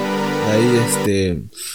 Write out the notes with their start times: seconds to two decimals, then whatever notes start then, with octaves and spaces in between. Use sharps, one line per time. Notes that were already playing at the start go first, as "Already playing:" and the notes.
Already playing: D3 G3 B3 D4 A#4 B4 A#5 B5